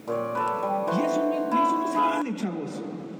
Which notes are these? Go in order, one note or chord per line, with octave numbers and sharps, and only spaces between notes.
A#2 C#5 D5
A4 B4
G3
E3 C5 F#5 C#6
E4
E4 G#4 B4 F5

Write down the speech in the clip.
Y eso no, y eso no se vale, chavos.